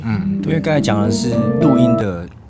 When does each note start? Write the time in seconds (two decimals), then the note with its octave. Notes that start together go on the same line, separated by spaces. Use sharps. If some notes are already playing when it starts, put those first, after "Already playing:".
0.12 E3 G3
0.39 D4
0.76 G3 A3 E4
1.01 A#3 A#4
1.32 C3 F#3 A3 A#3 C4 D5
1.61 C3 B3 E4 E5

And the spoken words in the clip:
嗯，因为刚才讲的是录音的。